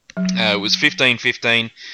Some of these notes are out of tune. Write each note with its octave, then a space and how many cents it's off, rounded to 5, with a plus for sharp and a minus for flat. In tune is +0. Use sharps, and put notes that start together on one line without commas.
F#3 +0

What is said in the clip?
Uh, it was 15 15